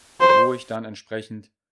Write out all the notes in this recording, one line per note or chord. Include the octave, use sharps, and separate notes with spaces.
C5